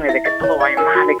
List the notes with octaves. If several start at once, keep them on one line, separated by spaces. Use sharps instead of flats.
E4 E5
G#4 D#5
E4 C#5
G#4 D5
A#4 G#5
F#4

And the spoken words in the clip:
E de que todo vai mal, e